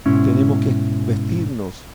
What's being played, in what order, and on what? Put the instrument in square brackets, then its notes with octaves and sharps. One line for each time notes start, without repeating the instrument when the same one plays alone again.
[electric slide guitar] G#2 B2 C#4 E4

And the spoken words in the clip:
tenemos que vestirnos